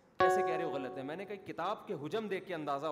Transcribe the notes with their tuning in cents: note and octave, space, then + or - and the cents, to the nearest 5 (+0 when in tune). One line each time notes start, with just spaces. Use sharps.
F#4 +0 C#5 +0